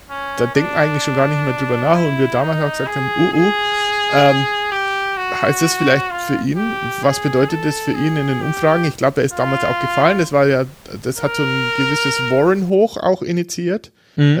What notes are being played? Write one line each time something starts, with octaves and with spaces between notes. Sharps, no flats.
C#4
D4
E4
D#4
G#4
G#4
G4
F#4
F4
G4
G#4
A4
G#4
G4
F4
A#4